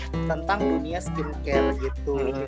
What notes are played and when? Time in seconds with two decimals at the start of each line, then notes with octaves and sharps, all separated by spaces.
0.13 E3
0.60 C4 E4 G#4 C#5
1.06 E3
1.52 C4 E4 G#4 C#5